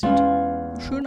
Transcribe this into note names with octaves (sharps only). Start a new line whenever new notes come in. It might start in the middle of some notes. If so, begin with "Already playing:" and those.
E2 G#3 C#4 F4